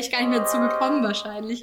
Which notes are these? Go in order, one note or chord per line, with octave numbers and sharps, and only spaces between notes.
G#3 C#4 G4 C5 D#5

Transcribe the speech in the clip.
ich gar nicht mehr dazu gekommen wahrscheinlich.